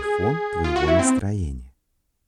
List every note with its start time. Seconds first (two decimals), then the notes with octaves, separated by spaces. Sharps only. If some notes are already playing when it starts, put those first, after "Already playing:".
Already playing: G#4
0.64 F4
0.76 F#4
0.88 E4
0.99 C4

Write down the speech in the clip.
фон твоего настроения.